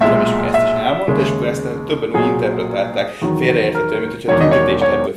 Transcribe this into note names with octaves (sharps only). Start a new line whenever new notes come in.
B1 A#2 G#3 E5
E5
D#2 C#3 G#3
B1 A#2 F#3 G#4
E2 D#3 F#3
A#4
E1 E2 D#3 F#3 C#5
D#5
C#5
C#5